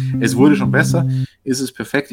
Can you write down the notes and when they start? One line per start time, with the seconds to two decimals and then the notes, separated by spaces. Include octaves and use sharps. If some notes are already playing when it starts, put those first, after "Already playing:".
Already playing: C3
0.14 C4
0.39 G3
0.64 C3
0.89 C3